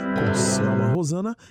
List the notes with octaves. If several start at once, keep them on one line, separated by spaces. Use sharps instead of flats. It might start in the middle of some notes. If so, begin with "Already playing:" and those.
Already playing: G3 C4 E4 B4
D3
C3
B2
C3